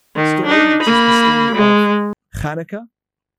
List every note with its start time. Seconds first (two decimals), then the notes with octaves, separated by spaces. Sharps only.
0.16 D#3
0.46 D4 D#4
0.82 A#3 B5
1.55 G#3